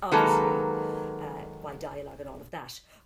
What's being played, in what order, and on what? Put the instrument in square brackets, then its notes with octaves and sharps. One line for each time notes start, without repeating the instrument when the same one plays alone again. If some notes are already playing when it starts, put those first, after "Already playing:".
[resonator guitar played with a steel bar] D#3 F#3 G#3 A#3 A4 B4